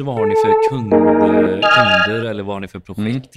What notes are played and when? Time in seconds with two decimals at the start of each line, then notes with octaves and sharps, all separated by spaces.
0.17 A4
0.92 A#3 D#4 G#4 A#4
1.62 D#5 G#5 F6